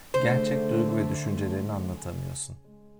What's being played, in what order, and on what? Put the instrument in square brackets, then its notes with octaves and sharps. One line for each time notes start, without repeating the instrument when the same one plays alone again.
[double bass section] D3 A3 [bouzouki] C5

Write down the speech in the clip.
gerçek duygu ve düşüncelerini anlatamıyorsun.